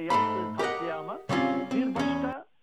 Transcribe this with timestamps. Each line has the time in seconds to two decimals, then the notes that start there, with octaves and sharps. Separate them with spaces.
0.10 G#2 A3 C5 B5
0.59 G4 A#4 B4 D#5 F#5
1.29 C#3 G3 C4 C#4 F4
1.71 C4
1.96 E2 C#4